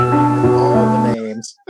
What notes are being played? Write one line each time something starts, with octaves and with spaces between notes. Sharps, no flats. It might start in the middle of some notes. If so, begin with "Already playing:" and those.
Already playing: B2 E6
D4
B2
A3